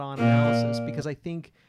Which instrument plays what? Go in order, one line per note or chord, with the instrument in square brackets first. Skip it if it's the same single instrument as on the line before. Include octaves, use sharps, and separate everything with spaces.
[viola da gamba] A#2 A#3